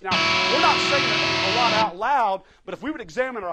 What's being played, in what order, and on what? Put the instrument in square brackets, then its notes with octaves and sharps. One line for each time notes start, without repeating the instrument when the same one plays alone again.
[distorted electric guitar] F#3 E4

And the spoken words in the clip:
Now, we're not saying a, a lot out loud, but if we would examine our